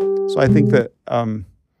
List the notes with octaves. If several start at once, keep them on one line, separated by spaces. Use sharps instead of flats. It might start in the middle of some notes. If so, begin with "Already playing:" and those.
Already playing: G4
B2 G#3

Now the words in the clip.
so I think that um,